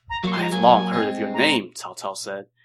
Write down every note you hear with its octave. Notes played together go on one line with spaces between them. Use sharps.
A#5
F#3 A#3 C#6
C6
F3 G#3 A#5
F#3 A#3 G#5
G#3 C4
A#5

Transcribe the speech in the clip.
I have long heard of your name, Cao Cao said.